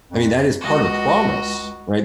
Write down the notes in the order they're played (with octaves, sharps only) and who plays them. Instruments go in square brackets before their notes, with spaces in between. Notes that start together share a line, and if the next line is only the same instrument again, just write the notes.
[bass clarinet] F2
[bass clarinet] C#2 [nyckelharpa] F#4 D#5